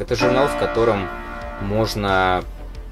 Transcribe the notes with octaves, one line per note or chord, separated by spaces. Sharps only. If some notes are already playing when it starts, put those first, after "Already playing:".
A#1 D4 D#7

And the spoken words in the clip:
Это журнал, в котором можно...